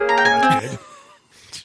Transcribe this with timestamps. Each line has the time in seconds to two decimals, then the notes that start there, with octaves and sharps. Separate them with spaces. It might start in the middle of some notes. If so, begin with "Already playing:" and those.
Already playing: A#3 C#4 G#4
0.09 A#5
0.18 G5
0.25 G#5
0.43 C4